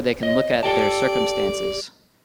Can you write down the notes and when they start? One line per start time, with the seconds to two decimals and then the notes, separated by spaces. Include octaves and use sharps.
0.23 C#5 D#5
0.63 G4 A4 D5 G5 A5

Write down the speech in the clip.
they can look at their circumstances,